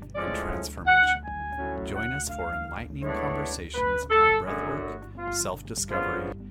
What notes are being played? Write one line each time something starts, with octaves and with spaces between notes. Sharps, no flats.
A2 F3 G#3 C#4 D5
F#5
G#5
A2 F#3 C#4
F#5
F5
A2 G#3 B3 D4 C#5
B4
A4
F#2 D3 F#3 C#4 G#4
F#4
F4
C#3 F3 B3 D4 F4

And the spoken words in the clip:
and transformation Join us for enlightening conversations on breathwork, self discovery,